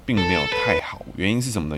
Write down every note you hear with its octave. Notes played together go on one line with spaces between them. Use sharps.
A4
B4